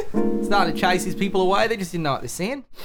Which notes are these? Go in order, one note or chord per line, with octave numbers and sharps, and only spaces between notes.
G#3 A3 C#4 D#4 F4 A#4